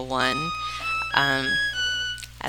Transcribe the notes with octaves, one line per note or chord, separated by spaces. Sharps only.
D#6
E6
G#6
G#6
F#6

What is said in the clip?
one um, i